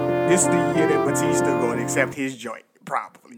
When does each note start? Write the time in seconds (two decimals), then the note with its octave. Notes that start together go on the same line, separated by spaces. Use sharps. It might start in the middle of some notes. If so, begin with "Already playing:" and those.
Already playing: F2 C3 D4 F4
0.09 F3
0.26 F2
0.42 C3 D4 F4
0.58 F2
0.74 F3 E4 G4
0.91 F2
1.07 C3 D4 F4
1.24 F2
1.40 F3
1.56 F2
1.73 C3 D4 F4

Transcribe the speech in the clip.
This is the year that Batista going to accept his joint, probably.